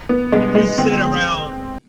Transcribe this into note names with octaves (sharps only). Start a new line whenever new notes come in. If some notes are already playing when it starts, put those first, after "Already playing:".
B3
B2 G3 G#3 D4
G#3
D3 G#3 B3 C4 F4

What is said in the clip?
if you sit around